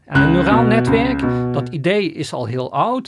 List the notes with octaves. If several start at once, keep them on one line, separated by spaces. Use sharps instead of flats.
C#2 F#6
B2
C#2
B2